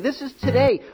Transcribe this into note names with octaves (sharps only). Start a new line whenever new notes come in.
G#2 E3